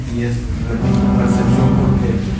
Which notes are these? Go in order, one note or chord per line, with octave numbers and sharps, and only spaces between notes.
F1 B2 G3